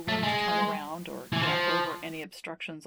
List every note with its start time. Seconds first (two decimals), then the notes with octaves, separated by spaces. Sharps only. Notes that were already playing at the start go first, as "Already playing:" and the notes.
0.08 A3
0.23 G#3
1.33 E3
1.42 F3